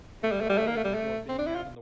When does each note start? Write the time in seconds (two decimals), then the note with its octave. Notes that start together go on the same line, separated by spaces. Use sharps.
0.23 A3
0.31 G3
0.41 A3
0.49 G3
0.58 A3
0.67 A#3
0.76 A3
0.84 G3
0.94 A3
1.29 C4
1.38 D4
1.46 E4
1.55 F4